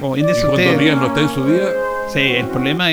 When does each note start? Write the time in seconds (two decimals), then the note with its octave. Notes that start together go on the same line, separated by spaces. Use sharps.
0.19 D5
0.63 A#3 C#4
1.39 G#3 C5
2.26 E3 C4 C#4 F#4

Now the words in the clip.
como bien dice y cuando Díaz no está en su día, Sí, el problema